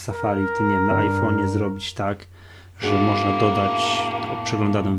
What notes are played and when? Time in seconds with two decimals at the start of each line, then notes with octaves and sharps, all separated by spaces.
0.10 A#4
0.90 G2
2.83 A2 A#3 B3 D4 F#4 G#4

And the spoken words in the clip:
Safari, w tym nie wiem, na iPhone'ie zrobić tak, że można dodać przeglądaną